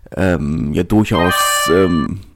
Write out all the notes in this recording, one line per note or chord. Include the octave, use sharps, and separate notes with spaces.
C6
D#5
G5
D5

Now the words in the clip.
ähm, ja durchaus ähm,